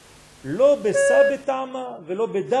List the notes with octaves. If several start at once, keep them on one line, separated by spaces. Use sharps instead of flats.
C#5